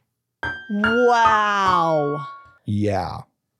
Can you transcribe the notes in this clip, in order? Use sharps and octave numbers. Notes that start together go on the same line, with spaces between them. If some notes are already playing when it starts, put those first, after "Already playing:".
G6
F6
D#6
C#6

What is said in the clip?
wow. yeah.